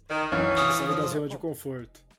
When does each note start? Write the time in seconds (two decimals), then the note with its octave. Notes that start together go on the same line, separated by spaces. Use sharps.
0.09 D#3
0.32 F#2 E3 C#5 F5
0.57 D#6
0.89 F3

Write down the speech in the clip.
Tem que porque sair da zona de conforto.